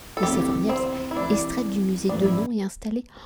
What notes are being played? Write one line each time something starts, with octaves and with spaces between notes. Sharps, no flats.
A4
D2 C3 E3 B3 G4
C4
E4
C2 C3 E3 D4
A1 G2 F3 B3 D4
E4